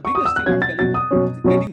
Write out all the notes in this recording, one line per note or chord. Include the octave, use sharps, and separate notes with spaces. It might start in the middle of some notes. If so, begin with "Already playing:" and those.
C#6
D#6
E6
F#6
B2 F#3 C#4 G#6
A6
B2 F#3 C#4 A6
D#6
B2 F#3 C#4
B2 F#3 C#4